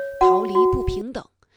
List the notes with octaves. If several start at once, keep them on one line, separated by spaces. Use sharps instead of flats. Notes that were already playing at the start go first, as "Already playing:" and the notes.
Already playing: C#5
F#4 F#5
F#4